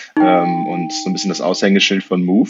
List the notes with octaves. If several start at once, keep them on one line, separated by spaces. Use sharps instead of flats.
D#4 G5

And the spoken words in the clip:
ähm, und so ein bisschen das Aushängeschild von Move.